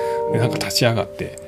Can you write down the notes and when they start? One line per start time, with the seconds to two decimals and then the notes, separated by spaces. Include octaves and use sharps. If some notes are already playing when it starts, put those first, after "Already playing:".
Already playing: A#4
0.25 G#2 D#3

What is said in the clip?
でなんか立ち上がって